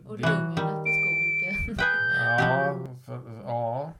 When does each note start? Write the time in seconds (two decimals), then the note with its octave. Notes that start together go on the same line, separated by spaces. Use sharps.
0.23 E3 F#4
0.57 D#3 G3
0.86 D7
1.79 G#4 B4 G5 G6
2.38 F3 F#3 G4